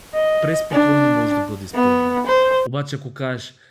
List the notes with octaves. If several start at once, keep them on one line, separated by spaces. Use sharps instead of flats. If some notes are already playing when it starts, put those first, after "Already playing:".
D#5
D4
B3
C5